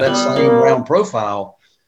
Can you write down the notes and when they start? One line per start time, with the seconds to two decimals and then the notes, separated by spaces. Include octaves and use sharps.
0.06 G3 B3
0.36 A#3